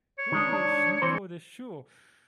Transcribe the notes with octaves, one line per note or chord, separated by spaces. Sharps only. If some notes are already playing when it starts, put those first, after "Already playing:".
C#5
D#3 G#3 D4
D4
E3 C4 C5